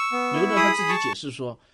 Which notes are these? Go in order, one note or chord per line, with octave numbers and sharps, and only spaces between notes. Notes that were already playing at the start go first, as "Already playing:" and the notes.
Already playing: C#6 E6
B3
E4
G#4 B5 D#6
G#4
A5 C#6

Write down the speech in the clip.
牛顿他自己解释说